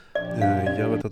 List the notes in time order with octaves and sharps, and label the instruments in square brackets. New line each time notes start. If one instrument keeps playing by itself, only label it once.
[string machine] A#2 F3 D4 G4 [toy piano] D5
[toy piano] F5
D5